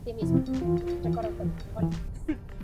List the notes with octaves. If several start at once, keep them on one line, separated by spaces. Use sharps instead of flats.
F2 C3 F3 E4
C4
C4
F2 E3 F4
F2 E3
F2 E3
F2 E3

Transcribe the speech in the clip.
ti mismo. Recuerda hola.